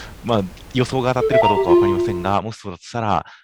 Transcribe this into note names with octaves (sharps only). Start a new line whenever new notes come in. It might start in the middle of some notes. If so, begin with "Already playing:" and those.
A4
E5
A#5
G4
F4